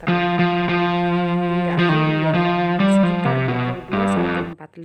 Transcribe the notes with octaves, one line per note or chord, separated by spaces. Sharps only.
F3
F3
F3
F3
D#3
F3
G3
F3
C3
B2
G2
F2